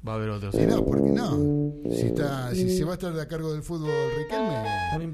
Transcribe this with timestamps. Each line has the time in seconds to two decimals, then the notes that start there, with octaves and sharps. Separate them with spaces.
0.53 A1
0.86 C#2
1.31 D3
1.85 A#1
2.52 F#3
3.85 A#4
4.30 A3
4.65 G#5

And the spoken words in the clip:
Va a haber otro, sí. Y no, porque no. Si está, si se va a estar a cargo del fútbol Riquelme, Está bien,